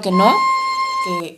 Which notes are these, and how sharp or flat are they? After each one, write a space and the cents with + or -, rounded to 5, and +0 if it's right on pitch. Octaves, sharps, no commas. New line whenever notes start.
C6 +20